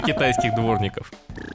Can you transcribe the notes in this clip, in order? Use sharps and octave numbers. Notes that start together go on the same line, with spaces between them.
D#5
F#5
F5
F5
F#5